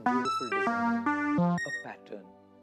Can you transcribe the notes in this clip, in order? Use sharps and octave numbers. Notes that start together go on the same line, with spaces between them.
B3
E6
G4
A#3
D4
F3
A#6